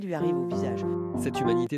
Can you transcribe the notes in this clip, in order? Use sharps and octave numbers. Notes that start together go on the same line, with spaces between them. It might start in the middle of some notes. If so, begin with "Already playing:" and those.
F3 F4
G2
F3
G1
G4
F3 F4